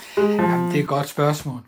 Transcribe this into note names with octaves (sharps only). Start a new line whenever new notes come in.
G#3
F3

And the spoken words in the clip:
Jamen, det er et godt spørgsmål.